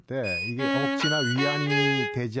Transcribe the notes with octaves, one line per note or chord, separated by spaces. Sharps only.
D#7
C#4
F#6
F#4
G#4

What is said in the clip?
때 이게 억지나 위안이 되지